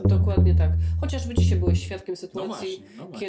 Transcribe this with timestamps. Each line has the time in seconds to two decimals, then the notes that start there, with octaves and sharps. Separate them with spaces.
0.05 G2
0.16 F2
0.37 F2
0.46 E2
1.37 F2
1.67 F2